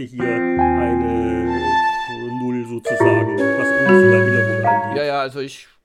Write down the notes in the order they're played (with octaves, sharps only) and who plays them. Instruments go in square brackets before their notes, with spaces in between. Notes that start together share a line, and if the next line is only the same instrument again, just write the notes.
[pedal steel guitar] F3 C4
[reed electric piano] D#2 G5 G#5
[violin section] A5
[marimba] A#4 E5 [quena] D5
[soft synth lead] A2 [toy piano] E4 F4 G4
[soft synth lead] C#4 [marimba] B4 [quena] C#5
[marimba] G3 F#4 [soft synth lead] B5
[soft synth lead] A2
[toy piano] F5 A#5